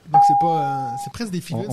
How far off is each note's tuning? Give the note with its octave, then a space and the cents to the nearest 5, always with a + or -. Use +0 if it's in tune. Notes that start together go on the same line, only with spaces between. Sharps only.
G#5 -45